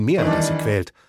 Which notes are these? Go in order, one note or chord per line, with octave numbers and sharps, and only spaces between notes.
D#3 E3 G3 D4